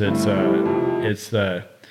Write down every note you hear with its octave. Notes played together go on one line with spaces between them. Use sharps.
G2 D3 A3 C4 E4
F1 E2 E3 G3
F2 C3 F3